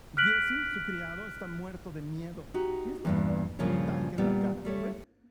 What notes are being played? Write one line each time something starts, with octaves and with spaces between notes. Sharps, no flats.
F6 F#6 B6 D7 F#7
D#4 F#4 G4
E2 G2 A#2
G2 A#2 C#3 F3 A#3 C#4
A#2 G3 B3
G3 A3 C#5